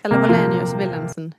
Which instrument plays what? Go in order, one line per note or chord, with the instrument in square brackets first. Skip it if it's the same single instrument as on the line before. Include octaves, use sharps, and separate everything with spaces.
[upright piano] C3 [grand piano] A#3
[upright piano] F3 [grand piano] A#3